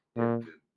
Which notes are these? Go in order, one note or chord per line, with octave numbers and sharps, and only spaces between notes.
A#2